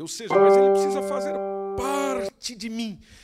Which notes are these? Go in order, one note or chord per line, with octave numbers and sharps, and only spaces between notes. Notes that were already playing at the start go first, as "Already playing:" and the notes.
G3 G5 C6